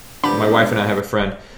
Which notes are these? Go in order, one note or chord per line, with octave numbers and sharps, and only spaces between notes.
A#1 G#3 B3 D4 G4 A4 B5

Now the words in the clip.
my wife and I have a friend